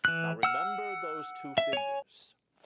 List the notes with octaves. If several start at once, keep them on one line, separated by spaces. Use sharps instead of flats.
E3 F#6
F#5 E6 F6
E5
C#5 G#5